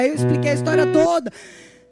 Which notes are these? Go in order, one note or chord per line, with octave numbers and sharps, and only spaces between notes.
B2
F#4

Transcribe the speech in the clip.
Aí eu expliquei a história toda.